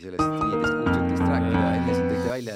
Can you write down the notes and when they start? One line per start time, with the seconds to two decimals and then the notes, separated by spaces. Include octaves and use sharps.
0.19 D#3 D#6
0.41 D#6
0.53 A#3
0.64 F6
0.86 F2 F6
1.20 F2
1.54 F2
1.88 B3